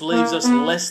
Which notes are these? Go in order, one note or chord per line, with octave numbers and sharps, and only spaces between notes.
A#3
B3